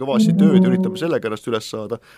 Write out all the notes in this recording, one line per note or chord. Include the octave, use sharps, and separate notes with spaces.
A3
E3
G3
F#3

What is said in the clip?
kõvasti tööd ja üritame sellega ennast üles saada,